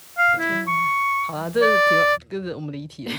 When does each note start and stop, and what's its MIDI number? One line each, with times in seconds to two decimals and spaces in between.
0.18 0.34 77
0.39 0.61 64
0.68 1.27 85
1.62 2.15 74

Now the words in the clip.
对，天啊，好啦，这是题外，就是我们离题了。